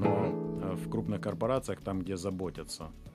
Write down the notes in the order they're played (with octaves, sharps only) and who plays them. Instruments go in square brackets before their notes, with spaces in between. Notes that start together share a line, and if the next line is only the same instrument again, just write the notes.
[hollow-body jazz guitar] E3 A3 D4 G#4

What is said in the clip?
но э, в крупных корпорациях, там, где заботятся